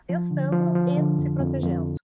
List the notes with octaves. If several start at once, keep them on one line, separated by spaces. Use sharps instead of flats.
F3
D3
F3
F3
D3
F2
F2
F2